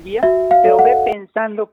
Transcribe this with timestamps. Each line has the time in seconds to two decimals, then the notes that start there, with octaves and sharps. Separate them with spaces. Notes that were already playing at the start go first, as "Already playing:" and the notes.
0.23 F#4 E5
0.51 F5
0.65 A4 D5
0.79 F#5